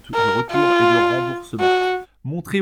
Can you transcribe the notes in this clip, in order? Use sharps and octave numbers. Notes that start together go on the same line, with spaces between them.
A#4
F4
F#4